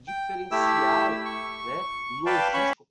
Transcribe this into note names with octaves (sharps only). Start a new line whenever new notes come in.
G5
A3 E4 G4 E6
C#6
B4 D5 F5 G5 A5
C#4 B5 C#6